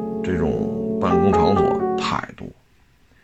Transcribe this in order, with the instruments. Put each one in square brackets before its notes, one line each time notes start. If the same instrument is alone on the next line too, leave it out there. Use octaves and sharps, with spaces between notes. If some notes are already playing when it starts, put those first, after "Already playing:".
Already playing: [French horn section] D2 C#3 F#3 A3 [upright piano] G#4
[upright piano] G4
G#4
G4
F#4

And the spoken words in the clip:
这种办公场所太多